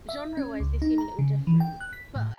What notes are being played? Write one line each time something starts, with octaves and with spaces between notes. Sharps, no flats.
E5
C#4
C#2
D#4
A#5
C#3
E3
G5
F#6
B6
A2